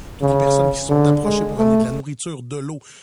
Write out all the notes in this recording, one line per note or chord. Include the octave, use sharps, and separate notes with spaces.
C#3
D3
G#3
A3